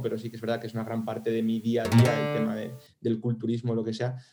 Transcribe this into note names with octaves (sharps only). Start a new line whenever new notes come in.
F#2
A#2
G#2
D3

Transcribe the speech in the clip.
Pero sí que es verdad que es una gran parte de mi día a día el tema del culturismo, lo que sea,